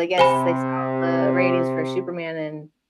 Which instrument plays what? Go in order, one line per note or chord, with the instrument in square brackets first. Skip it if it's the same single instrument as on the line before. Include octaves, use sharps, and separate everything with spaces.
[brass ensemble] C3 [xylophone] C5 G#5 B5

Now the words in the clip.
I guess they saw the ratings for Superman and